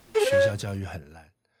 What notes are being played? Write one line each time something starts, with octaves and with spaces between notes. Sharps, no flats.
A4
G#4
C5
C#5